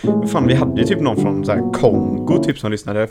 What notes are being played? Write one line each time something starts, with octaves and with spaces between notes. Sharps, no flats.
A2 E3 G#3
E2 C3 E3
A2 F3 A3 C#4
G2 D3 G3
A#2 F#3 B3
G#2 D#3 F#3 B3
D3 F3 A#3 C#4 E4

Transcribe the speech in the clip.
Men fan vi hade ju typ någon från så här Kongo typ som lyssnade, jag